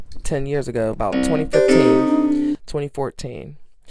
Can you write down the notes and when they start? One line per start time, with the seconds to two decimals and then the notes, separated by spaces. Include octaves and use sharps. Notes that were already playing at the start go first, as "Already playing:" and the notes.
1.13 C2
1.53 D4 G4 C5
1.68 C3 D#4 A4
2.07 D4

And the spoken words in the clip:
10 years ago, about 2015, 2014.